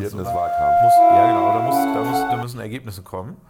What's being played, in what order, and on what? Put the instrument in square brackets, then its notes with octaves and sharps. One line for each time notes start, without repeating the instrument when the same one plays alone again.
[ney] F5
[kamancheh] E4 F#4
[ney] C#4 [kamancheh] A4 F#5